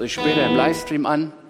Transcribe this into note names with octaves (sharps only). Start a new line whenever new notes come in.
D#2 G#2 E3 B3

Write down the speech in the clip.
euch später im Livestream an.